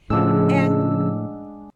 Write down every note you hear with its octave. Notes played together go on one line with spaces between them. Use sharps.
A2 C#3 F3 G#3 D4 F#5 E6